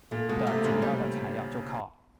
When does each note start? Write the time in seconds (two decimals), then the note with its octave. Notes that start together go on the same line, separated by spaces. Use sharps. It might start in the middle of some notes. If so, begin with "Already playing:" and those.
0.11 A#2 A3
0.29 B2 G#3
0.47 C3 A3
0.58 C3
0.64 C#3 G#3
0.82 G3